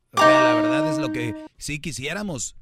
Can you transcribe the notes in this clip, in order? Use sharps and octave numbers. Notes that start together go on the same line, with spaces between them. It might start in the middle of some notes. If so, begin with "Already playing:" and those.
D#4 A#5 D6